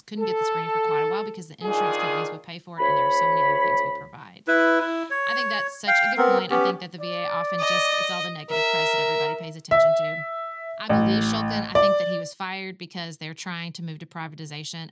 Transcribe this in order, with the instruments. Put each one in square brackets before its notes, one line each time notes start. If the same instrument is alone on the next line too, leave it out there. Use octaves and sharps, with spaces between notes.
[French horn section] A4
D#3 D4 F4 G#4
[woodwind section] D2 C#5 B5
[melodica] E4 B4
E4
C#5
F5 G5
B3 C4 A#4
B3 C#4 G4
[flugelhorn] D5
[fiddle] D#5
[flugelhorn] A#4 [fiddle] E5
[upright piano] E5
A1
D5